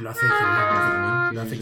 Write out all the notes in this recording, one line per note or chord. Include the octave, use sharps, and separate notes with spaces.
A#4
G#4
F4
D#4
F4